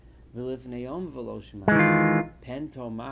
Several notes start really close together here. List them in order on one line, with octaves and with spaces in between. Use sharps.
G#3 E3 D#3 F4